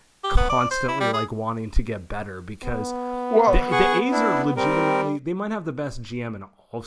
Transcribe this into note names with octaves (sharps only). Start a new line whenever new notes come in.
G4
B3
D5
C5
E4
G3
G#4
B3
G#4 F#5 C#6
D4 E4
G3 C4 A#4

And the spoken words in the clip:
constantly like wanting to get better because Well- the, the A's are legitimately they might have the best GM in all of